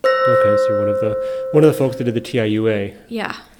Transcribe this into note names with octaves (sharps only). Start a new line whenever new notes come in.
C5 E6 A#6